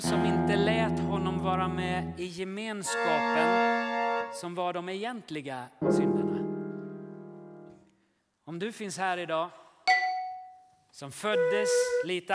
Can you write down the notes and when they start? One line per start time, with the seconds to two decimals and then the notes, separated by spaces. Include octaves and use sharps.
0.04 E2 F3
2.86 A#3 C#5 F5 A5 A#5
5.82 D#3 G3 G#3 E4 F4 C5
9.87 F#5 B6
11.33 B4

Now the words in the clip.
som inte lät honom vara med i gemenskapen som var de egentliga syndarna? Om du finns här idag som föddes lite